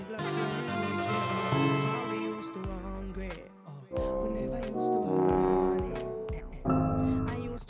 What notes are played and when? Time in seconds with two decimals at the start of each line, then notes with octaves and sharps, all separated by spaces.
0.19 G2 D3 F4
0.69 G2 F5
1.08 B1 A4 C5 E5
1.52 C#3 E4
3.92 C2 C5
4.36 C3
4.72 A#3 D#4 F#4
5.04 F#2 D#3
5.86 B2 A3
6.65 G#1 F2 E6